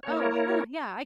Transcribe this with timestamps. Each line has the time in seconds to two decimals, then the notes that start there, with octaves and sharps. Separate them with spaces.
0.03 C#5
0.08 A#3
0.12 E4
0.16 A#4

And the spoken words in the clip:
oh, well, yeah, I